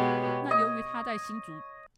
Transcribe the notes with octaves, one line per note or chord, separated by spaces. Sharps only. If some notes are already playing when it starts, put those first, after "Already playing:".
Already playing: B2 G#3 B3 G4 C#5
D#5